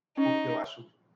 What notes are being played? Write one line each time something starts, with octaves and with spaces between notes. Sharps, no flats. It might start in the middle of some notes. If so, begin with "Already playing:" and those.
C#4 D#4